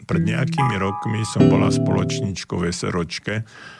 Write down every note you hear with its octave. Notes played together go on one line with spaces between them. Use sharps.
E3
G#5 B5 D6 D#6
A#2 D#3 B3 C#4 G4 E5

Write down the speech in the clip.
Pred nejakými rokmi som bola spoločníčkou v SROčke